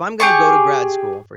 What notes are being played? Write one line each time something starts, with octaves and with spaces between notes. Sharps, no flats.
G4 G#4 C#6